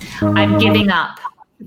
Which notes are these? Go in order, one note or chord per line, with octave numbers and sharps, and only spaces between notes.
G#2 D#4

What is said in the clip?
I'm giving up.